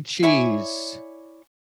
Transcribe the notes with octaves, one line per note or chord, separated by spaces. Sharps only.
E4 C#5 D5 G#5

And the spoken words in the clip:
Cheese